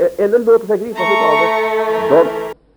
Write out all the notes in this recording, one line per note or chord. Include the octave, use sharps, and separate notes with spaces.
A3 A#5 C#6
E3 A#4